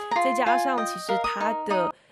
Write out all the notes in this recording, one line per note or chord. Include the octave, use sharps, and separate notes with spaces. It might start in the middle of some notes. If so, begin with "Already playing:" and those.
Already playing: G#4
A#5
F4 C6
F4 G#5
D#5 G5
A#4 F5
D#6
D#4
D#4 D#6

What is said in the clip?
再加上其实他的。